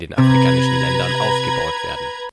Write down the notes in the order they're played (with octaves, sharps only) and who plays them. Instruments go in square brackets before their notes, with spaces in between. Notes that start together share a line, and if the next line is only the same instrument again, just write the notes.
[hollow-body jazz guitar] C3 [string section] B4 A#5 G#6